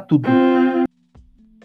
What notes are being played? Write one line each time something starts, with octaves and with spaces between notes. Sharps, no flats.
C4 F4